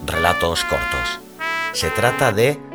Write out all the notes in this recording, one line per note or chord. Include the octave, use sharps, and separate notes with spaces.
D5
F4
E4
C4